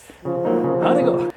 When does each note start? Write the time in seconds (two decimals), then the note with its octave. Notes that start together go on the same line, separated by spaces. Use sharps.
0.25 C#3 F3
0.45 F#3 A#3 D#4
0.63 C#3 F3
0.82 F#3 A#3 D#4
1.02 C#3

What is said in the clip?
En tout cas,